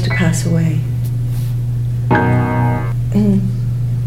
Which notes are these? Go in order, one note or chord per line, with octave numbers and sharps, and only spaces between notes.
B6 C#7
F#2 B2 D#3 G#5 G6